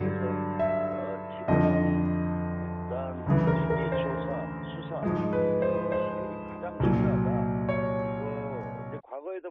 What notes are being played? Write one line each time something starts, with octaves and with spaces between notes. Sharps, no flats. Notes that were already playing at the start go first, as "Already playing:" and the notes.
Already playing: G2 D3 F#3
E5
F2 D3 F3 D#5
D2 C#3 E3
A#4
A#4
C5
G#2 F3 G#3
B4
C5
C5
C2 A#2 F#3
C#5